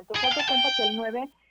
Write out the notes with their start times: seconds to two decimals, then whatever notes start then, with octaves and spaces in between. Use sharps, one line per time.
0.16 G#4
0.24 G5
0.32 F5
0.40 A5
0.48 G5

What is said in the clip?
Entonces, haz de cuenta que el 9